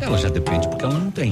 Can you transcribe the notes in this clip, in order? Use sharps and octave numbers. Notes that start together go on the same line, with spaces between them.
C3
E2
D#5